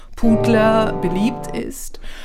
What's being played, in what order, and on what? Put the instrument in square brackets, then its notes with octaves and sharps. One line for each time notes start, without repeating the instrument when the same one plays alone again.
[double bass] A#2 [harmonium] D3 [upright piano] D#4 G4
[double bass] F3 B3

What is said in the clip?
Putler beliebt ist.